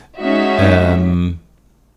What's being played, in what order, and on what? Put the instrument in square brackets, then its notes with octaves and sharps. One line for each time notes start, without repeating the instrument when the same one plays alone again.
[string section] G#3 C#4 D#4 F#4 E5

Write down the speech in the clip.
ähm,